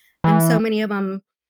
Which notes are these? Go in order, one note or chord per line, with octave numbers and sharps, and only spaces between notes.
E3